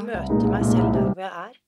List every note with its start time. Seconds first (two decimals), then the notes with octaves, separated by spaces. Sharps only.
0.14 C2
0.30 A#2 G#3 D#4
0.45 C2
0.61 A#2 G#3 D#4
0.76 C2
0.93 C3 G3